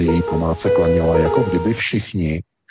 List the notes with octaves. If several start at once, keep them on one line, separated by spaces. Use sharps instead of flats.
A#4
G#4
B4
B4
B4
A#4
G#4
A#4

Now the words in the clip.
její památce klanila, jako kdyby všichni